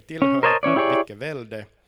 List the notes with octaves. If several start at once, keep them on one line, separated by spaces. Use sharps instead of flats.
C#4
A#4 C5 C#5 D#5 A5
E3 C#4 C#5 D5
E4 G4 G#4 C#5 D5